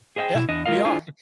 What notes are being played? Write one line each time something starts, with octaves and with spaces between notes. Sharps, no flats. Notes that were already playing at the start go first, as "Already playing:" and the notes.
G#4 C5 D#5 F5 G5
B2 E4
E2 D4 D#5
G#3 F4 A#4 D#5 F5
D4 E4 F4 G#4 C5 G#5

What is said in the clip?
Yeah, we are.